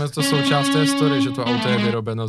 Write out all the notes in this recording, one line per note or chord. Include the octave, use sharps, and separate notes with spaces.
C#4
C#4
C#4
B3
A3
G#3
G#3